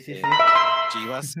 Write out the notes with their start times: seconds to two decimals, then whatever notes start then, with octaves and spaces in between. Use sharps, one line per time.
0.24 A#5
0.32 B5
0.40 E5
0.47 E6
0.55 C6